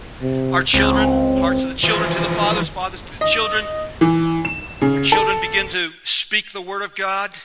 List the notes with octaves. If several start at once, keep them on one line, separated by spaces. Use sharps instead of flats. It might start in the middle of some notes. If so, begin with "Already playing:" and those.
C3
C#2 C4
E3 F3
D#5
E3
E7
C#3
A4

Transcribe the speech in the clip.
Our children, hearts of the children to the fathers, fathers to the children. Our children begin to speak the word of God.